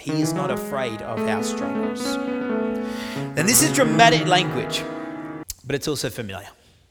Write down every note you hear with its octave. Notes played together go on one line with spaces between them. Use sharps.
D#3
E3
F#3
G#3
A3
B3
C#4
A3
B3
B3
C#4
B3
B3
A3
C#3
B2
B2
C#3
D#3
E3
D#3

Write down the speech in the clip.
He is not afraid of our struggles. Yeah. And this is dramatic language, but it's also familiar.